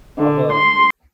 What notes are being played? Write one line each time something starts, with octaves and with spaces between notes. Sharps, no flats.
D3
C6